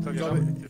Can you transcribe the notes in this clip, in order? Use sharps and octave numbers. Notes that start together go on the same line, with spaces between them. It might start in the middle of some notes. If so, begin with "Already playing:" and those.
Already playing: E3 G#3
C3 D#3